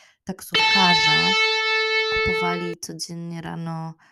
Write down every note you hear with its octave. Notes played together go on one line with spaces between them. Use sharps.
A4 A5